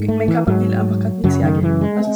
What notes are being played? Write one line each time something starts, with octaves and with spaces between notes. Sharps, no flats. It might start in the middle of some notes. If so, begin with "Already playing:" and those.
Already playing: G#2
A3
E3
G#2 F#3
F#2 C#3 F#3
D#3
E3
G#3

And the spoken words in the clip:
mein Körper will einfach gerade nichts hergeben. Also Ja.